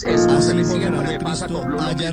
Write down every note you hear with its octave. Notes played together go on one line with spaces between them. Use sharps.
A#2 F3 A3 D#4
G3 C4 F4
F3 C4 F4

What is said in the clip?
Juan siempre Fernando me pasa Cristo con Blue